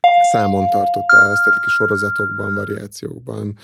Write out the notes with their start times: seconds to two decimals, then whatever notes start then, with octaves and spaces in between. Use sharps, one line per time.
0.04 F5
1.09 F6